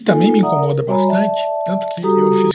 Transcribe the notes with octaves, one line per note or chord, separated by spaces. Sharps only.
A#3 D#4 F4 A4 G#5
D5 E5 F#5 A#5 D#6
A#4
G3 F#4 C#5 G#5 A#5 B5
D5 E5 A5
G3 F#4 G4 A4 A#5 D#6